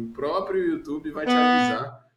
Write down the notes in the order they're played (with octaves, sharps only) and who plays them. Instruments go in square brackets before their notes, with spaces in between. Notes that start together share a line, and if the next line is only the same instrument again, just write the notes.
[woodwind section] B3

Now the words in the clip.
o próprio YouTube vai te avisar